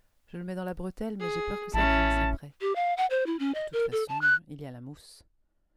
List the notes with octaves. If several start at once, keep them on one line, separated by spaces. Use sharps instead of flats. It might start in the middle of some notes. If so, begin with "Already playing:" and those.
G#4
A1 C#4 E4 A5
G4
F5
F#5
C5
E4
C#4
D#5
A#4
A4
A5
F#6